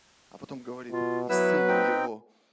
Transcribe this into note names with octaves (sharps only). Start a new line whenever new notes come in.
B2 F4
F#3 B3 E4 B4 E6
C4 D#4 G5